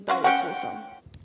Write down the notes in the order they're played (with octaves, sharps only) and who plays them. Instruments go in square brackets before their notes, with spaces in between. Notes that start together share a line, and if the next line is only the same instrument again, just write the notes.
[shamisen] C#4 F4 F#4
[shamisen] C#4 F#4 [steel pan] F#5 G5